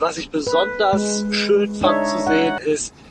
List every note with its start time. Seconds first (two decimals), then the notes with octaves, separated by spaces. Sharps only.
0.47 B4
0.93 G#3
1.81 D4 D#4 C#5 E5
2.27 F#5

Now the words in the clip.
was ich besonders schön fand zu sehen, ist,